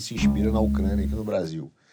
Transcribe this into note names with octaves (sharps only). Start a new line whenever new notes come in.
C#2 G#3